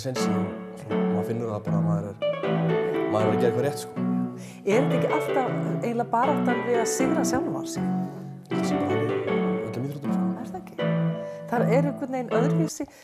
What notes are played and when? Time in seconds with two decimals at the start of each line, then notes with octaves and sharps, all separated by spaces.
0.16 A2 F#3 A4 C#5
0.91 A2 F#3 A4 C#5
1.67 A2 E3
2.22 D5
2.33 C#5
2.43 A2 E3 G4 B4
2.69 F#4 A4
2.94 E4 G4
3.20 B2 F#3 F#4 A4
3.96 B2 F#3
4.71 C#3 E3 A4 C#5
4.90 B4 D5
5.09 A4 C#5
5.28 G4 B4
5.48 C#3 E3
6.23 B2 F#3 A4 C#5
6.49 G4 B4
6.74 F#4 A4
6.99 B2 F#3 E4 G4
7.76 C#3 F#3
8.51 C#3 F#3 E4 G4
8.63 G4
8.71 D4 F#4
8.90 F#4 A4
9.09 G4 B4
9.27 A2 F#3 A4 C#5
10.04 A2 F#3
10.79 A2 E3 B4 D5
11.56 A2 E3
12.31 A2 E3 A4 C#5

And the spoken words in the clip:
sensi og svo, maður finnur það bara að maður er, Já. maður er að gera eitthvað rétt, sko. Er þetta ekki alltaf eiginlega baráttan við að sigra sjálfan sig? Ég held að það sé bara hann í, í öllum íþróttum sko. Er það ekki? Það er einhvern veginn öðruvísi,